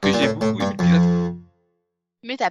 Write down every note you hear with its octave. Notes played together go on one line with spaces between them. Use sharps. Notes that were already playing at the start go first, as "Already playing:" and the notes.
G2
A#2
A2
A2
G2
F2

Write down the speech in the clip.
que j'ai beaucoup aimé le pilote. Mais t'as